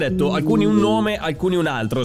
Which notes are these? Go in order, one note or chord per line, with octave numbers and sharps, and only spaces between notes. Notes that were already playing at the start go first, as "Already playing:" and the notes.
F#3
D#3
A2